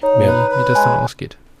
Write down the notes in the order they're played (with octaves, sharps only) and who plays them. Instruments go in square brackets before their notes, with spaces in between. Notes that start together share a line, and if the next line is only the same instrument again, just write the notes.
[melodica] D#4 [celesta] C#5
[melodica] B4
B4
[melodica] G#3 [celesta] G#5